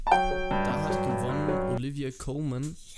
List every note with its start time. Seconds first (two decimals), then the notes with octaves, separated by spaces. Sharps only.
0.07 A5
0.12 F#3 G5
0.31 F#3
0.51 G2
0.70 G2
0.90 F#3
1.09 G2
1.29 G2
1.48 F#3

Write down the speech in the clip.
da hat gewonnen Olivia Colman